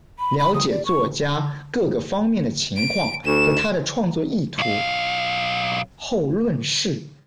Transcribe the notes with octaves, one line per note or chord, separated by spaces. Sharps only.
B5
B5
D#6
D5
C#6
D7
D2 E7
B1 F5